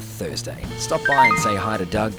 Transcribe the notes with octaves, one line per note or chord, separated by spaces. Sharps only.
G6
A#6
A#5
C7
D#6